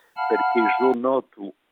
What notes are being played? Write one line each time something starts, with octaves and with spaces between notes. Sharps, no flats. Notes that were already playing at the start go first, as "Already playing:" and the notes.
F5 F#5 A5 B5 F6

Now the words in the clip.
perquè jo noto